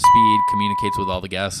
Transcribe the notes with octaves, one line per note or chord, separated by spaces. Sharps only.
B5